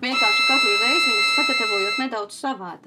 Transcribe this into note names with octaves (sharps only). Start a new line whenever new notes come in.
E6 C7